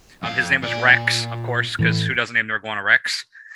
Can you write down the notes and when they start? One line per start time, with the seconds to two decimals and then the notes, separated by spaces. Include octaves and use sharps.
0.23 F2 F5
0.62 A#2 D5
1.79 A2 E3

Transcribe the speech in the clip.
Um, his name was Rex, of course, because who doesn't name their iguana Rex?